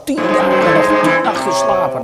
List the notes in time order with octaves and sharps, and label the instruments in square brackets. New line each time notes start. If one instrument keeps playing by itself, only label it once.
[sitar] A2 A3 [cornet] C5
[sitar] F#3
G#2 G#3
F#2 F#3
F#2 F#3
A2 A3
G#2 G#3
G#2 G#3
E2 E3
A2
C3
[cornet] C#5